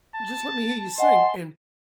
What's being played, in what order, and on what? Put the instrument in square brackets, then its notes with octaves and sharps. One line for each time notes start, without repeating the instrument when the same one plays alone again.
[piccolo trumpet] A5
[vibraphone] D#5 F#5 G#5 [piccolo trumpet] C6